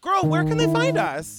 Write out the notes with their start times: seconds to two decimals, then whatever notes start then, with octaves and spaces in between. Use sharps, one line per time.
0.23 D#3
0.60 E4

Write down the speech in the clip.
Girl, where can they find us?